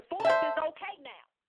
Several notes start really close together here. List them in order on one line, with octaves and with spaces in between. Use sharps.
A5 E5 C5